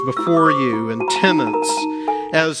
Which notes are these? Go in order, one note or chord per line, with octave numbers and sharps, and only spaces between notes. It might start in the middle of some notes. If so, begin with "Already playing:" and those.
Already playing: G4 C#6
E4 E6
D#6
D6
C5 C#6
E4
F#4 A5
A#5
A5
A#5
D#4 A5
A#5
A5
A#4 A#5
A5
A#5
D#4 A5
A4 G#5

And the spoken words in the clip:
before you and tenants, as